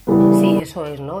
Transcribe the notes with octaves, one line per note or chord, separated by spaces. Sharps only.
C#3 E3 G3 B3